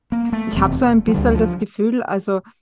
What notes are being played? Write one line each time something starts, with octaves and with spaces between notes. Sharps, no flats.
A#3
A3
F1 E2 C3
F3
D2 D3 G3
F3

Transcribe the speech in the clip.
Ich habe so ein bisschen das Gefühl, also